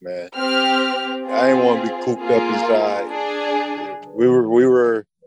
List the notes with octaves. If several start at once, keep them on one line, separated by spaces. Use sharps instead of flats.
C4 G4 F6
C4 F4 G#4
A#3 F4 G#4
D4 G#4